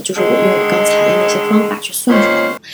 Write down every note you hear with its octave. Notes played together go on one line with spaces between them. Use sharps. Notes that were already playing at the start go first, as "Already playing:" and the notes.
D3 D#3 G#3
A#2 D#3 C#4 C5